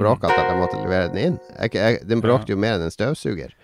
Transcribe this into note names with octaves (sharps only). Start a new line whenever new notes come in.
F#4 A#4 C5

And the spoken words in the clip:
bråkete at jeg måtte levere den inn. Jeg, jeg, den bråkte jo mer enn en støvsuger.